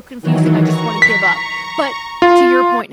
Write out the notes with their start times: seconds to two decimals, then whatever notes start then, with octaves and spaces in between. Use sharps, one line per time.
0.22 D#3 E3 F#3
0.67 A#5 C#6
1.02 B6
2.22 F4